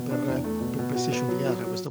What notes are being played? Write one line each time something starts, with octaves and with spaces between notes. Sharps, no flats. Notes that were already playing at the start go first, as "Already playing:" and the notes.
Already playing: B2
D4
E2
A3
B2
B2
F#4
B3
F#3
F#3
F#3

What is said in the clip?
per, per PlayStation VR a questo